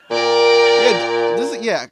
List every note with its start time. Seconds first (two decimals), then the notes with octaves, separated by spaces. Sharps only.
0.11 A#2 A#4 D5 G5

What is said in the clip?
Yeah, this is yeah.